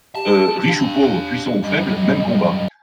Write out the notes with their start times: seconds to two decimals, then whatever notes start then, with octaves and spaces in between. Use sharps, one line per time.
0.15 G4 A5
0.65 D4 G4 F5
1.63 F#2 G3 D#5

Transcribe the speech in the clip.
euh, riche ou pauvre, puissant ou faible, même combat.